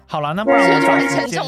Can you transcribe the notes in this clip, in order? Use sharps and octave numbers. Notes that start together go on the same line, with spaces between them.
C#4 F4 A#4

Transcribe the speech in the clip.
好了，那不然我找时间，